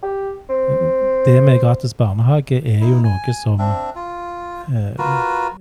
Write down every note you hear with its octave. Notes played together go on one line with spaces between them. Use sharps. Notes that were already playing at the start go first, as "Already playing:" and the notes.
G4
C4
D#4 E4
G#5
C4 D4 E5
F4
F4 F#4 A#4 B4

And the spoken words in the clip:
Det med gratis barnehage er jo noe som eh,